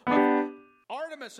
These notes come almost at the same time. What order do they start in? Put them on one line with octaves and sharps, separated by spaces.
B3 D4 G4